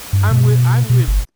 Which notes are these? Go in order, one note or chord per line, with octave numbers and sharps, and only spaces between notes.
G2
B2
B2
G1